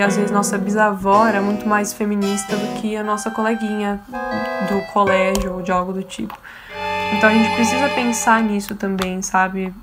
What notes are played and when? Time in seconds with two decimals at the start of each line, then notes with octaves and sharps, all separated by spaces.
0.04 F3 G3 A#3 F#4 B4 C#5
1.13 B2 D#4
2.22 E5 G5 B5
2.49 D#3 F#3 G#3 B3
3.04 G5
4.13 B3 C5 G#5
4.31 E5
5.07 C5 C#5 G5
6.71 F#2 G#4 D5 G#5 A5